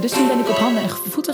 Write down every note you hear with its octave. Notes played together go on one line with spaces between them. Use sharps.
F#3 G3 A3 C4 F4 G4
G#4 C#5 E5 B5